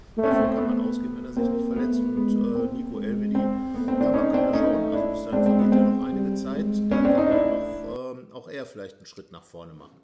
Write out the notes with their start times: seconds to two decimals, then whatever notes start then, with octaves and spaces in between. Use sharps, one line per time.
0.17 A3
0.24 C#4
0.31 C4
0.44 C4
0.57 A3 B3
1.37 A#3 C4
1.76 A3 B3
2.16 G#3 B3
2.55 A#3 C4
2.95 G#3
3.35 C4
3.74 A3 B3
3.88 C4
4.00 C4 D4
4.14 C#4 D#4
4.33 C4 D4
4.53 A3 C#4 D#4
4.93 D4 E4
5.32 G#3 C4 D4
5.46 C4
5.59 B3
5.72 C4
6.12 G3
6.51 G#3
6.91 B3 C#4
7.05 C4 D4
7.17 C#4 D#4
7.30 A3 D4 E4